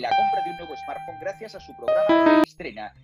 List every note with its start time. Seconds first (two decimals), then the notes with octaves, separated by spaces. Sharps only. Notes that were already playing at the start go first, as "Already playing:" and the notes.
0.11 G5
1.88 D#5
2.09 E4
2.26 D#4